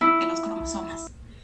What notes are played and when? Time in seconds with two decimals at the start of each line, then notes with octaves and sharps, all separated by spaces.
0.01 E4